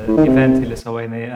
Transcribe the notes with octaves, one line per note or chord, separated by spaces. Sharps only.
A2
D#3
C3